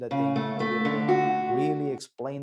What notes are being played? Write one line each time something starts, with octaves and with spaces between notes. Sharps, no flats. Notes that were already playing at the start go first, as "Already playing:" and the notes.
C#3
A3
A3
D3
F#4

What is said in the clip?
that they need to be able to really explain